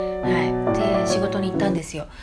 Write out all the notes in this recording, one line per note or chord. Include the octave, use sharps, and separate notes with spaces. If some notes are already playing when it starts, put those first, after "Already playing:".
Already playing: F#3 D5
B2 F#3
A2 F#3 D5
E5
D5
A2 F#3 C#5
C#3 E3 B4